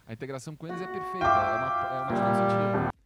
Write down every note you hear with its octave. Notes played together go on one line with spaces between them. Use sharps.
F#4 F#5
F4 E5 G5 D6
A#2 G3
D#1 G#1